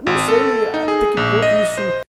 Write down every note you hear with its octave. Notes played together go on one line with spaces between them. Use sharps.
G#1
A4
D#4
G#4
A#1
D#5
C5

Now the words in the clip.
Não sei até que ponto isso